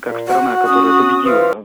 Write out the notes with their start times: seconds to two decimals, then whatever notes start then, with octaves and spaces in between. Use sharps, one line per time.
0.06 A#2
0.28 F#4 F#5
0.66 C#4 D#6
1.24 E3 F4 C5